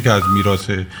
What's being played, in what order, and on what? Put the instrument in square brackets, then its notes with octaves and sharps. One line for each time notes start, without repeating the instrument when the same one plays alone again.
[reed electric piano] D#6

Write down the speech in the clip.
که از میراث